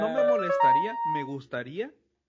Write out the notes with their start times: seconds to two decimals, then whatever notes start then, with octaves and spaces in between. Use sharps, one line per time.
0.18 D5
0.28 D5
0.39 E6
0.49 C#5
0.60 A#5